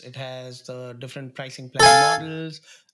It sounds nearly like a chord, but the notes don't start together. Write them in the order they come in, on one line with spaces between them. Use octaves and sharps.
A4 G#5 F5